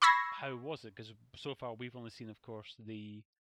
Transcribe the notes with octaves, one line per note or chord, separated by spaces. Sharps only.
B5 C#6 E6 G#6 A#6 C7